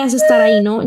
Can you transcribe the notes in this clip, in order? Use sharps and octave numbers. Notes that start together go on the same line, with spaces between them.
D#5